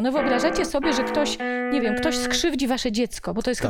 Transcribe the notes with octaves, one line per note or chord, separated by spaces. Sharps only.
F2 A2 E3 G3 C4
A2 G4 B4 A#5
B3
B3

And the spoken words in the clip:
No wyobrażacie sobie, że ktoś, nie wiem, ktoś skrzywdzi wasze dziecko, bo to jest Tak.